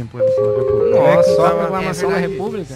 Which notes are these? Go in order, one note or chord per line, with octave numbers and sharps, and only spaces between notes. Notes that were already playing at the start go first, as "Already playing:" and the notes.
C5
G#4
G4
G#4
A#4
C5
D5
C5
G#4
G4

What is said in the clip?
a implantação da República. É Nossa, só a proclamação é da verdade. República?